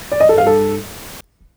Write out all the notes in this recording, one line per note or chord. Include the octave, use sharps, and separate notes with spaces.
D5
D#5
A4
F5
A4